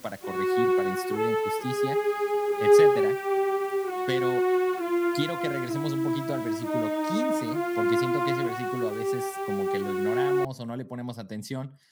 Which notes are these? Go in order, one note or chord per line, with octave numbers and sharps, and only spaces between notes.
F#4
A4
G#4
G#4
G4
F#4
F4
E4
D#4
F4
F#4
G4
F#4